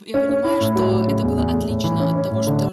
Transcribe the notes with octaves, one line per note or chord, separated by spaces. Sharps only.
C#4
C#4
E4
A2
F#3
A2
C#3
E2
E2
A3
A2
E3
C#4
C#4
A2
D3